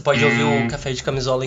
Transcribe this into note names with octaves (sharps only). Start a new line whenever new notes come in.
A#2